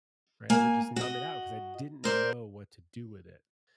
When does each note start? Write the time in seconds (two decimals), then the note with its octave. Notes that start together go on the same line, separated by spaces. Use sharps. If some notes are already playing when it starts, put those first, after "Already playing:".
0.50 A#3 G#5
0.96 F#4 D#5
2.04 A#4 C5 D5